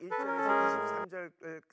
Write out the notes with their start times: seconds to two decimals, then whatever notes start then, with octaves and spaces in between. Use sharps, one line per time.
0.11 A4 B4
0.19 C#4
0.27 A#4
0.37 A4
0.44 G#3 G#4 A#4
0.71 A2